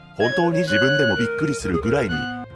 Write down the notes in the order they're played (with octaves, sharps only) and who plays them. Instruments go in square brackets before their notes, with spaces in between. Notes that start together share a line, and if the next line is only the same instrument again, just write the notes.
[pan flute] D#5 [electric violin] G#6
[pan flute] C#5
B4
C#5
[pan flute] C#5 [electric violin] F#6
[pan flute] A#4
A#4
G#4
A#4
[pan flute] B3 [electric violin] F#6